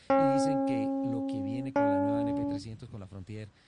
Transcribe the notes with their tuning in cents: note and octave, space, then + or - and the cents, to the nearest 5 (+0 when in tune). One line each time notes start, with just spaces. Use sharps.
C#4 -35
C#4 +45